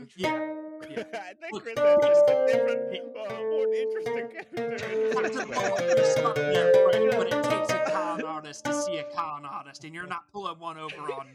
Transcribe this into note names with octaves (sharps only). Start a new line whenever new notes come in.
D#4
D4
D4
C4
A#3
A3
A#3
A#3
A3
G3
F3
D#3
D#3
D3
F3
G3
A3
A#3
D4
D4
D#4
D#4
D4